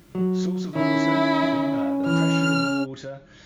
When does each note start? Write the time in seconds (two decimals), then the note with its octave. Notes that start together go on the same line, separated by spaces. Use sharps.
0.15 F#3
0.75 D#3 C#4 E4
2.06 E3 F6